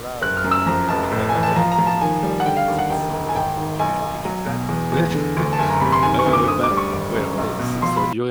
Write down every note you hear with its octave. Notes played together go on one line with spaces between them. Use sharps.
F#1 F#6
F6
F#2
E6
F2 A#5
F1 A5
A2
E3 G#5
A5
F3 A#5
A#5
F3
A5
D#3 G#5
G3
F#5
D3 G5
F5
D#2
F#5
E1 G5
E1
G#5
G#1 G5
D#3
B1 G#5
B1
F#3
B2
E2
E2
D3
D2
A5
F#1 G#5
A#5
C3 B5
C6
D#3 G#5
C#6
D2
D6
D2 D#6
D6
G3
C#6
G#1
F#2
B1
B2
F3 C6
B5